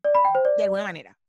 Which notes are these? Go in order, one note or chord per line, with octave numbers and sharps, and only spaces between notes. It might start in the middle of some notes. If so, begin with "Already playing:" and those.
D5
B5
G5
C5
D5